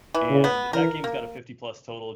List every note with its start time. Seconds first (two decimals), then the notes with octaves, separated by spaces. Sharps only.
0.14 E3
0.30 C#3
0.44 B3
0.73 E3 A#4
1.04 A#3